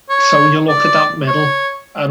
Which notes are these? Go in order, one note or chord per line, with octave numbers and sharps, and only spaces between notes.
C#5
D5
C#5